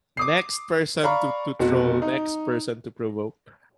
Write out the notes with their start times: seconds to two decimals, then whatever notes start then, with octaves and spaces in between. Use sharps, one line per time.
0.17 D6 D#6 C7
1.03 D5 F5 A#5 B5 C#6
1.59 F1 B2 F#4
2.02 D#4